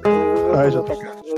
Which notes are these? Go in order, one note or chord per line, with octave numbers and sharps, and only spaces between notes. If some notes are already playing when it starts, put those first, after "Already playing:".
G#3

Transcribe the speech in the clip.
Ai, JK.